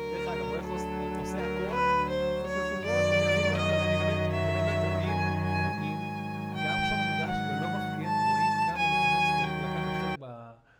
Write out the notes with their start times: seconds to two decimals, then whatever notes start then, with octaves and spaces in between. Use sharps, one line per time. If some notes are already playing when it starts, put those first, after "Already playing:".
Already playing: D2 D3 F#3 A#4
0.62 A4
1.36 A#4
1.72 B4
2.10 C5
2.47 C#5
2.84 F#2 D#3 F#3 D5
3.57 D#5
4.32 E5
5.06 G#5
5.43 G#5
5.80 G#2 D#3 F#3 G#5
6.54 G5
7.28 F#5
8.02 A5
8.76 D#2 D#3 F#3 G#5
9.50 G5